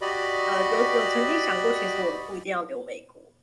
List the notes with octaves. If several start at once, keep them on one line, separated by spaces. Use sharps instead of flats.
F#4 G4 D5 D#5 B5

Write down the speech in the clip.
呃有有曾经想过，其实我不一定要留美国，